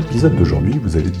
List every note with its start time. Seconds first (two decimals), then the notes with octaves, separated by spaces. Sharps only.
0.19 G2
0.24 F3
0.28 A#2
0.33 C#3